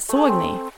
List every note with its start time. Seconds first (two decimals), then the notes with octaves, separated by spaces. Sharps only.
0.09 A3
0.16 G#4
0.22 A3
0.29 C4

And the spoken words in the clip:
Såg ni?